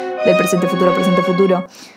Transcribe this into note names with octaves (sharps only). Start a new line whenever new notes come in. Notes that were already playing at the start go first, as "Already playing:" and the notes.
Already playing: C4 F#4
D#5 D#6
C4 F#4 C#5 C#6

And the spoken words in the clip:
del presente, futuro, presente, futuro